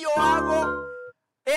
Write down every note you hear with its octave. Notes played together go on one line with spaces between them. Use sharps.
D2 E4 G#5 C6 D6 G6
B4 F6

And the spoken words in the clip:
yo hago, he